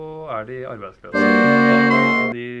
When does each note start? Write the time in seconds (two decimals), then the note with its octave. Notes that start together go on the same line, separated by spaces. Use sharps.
1.14 G2 A#3 F#4 C5 D5
1.44 C#3
1.90 G#2 E5 C6